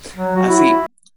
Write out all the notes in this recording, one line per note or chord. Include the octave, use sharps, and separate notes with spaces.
F#3
F#4
E4